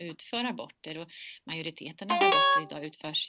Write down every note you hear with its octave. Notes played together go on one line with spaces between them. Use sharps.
F4
G4
C#5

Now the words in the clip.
utför aborter och majoriteten av aborter idag utförs